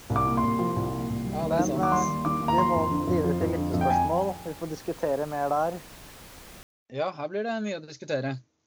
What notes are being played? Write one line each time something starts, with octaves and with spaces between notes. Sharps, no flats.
C2
D6
A#2
C6
C2
F3
C2
A#2
C2
G3
D#2
D#3
D#2
D6
G3 C6
D#2
D#3 D6
D#2
A#5
F3 C6
F2
D3
F2
F3
F2
D3
F2
G5
G#5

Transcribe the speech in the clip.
Ja, det Men er sant. vi må videre til lyttespørsmål. Vi får diskutere mer der. Ja, her blir det mye å diskutere.